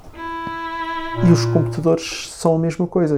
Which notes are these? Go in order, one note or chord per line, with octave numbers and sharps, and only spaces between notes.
E4
A#2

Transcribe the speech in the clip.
E os computadores são a mesma coisa.